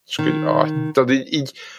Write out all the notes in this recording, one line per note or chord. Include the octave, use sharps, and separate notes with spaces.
D#3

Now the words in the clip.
És így, ah, tudod, így, így